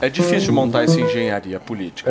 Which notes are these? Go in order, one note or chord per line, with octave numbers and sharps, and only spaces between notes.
F3
G3
A#2
D#4
E3
B4